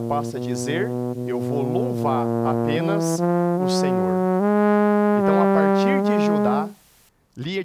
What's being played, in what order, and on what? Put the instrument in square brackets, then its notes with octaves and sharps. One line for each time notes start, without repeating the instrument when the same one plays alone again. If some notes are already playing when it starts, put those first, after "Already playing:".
Already playing: [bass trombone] A#2
B2
B2
A#2
E3
F3
F#3
G#3
G3
G#3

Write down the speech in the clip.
passa a dizer eu vou louvar apenas o Senhor. Então, a partir de Judá, Lia